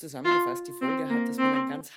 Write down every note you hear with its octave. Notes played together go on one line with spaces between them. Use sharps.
F4
C4
A#3
C4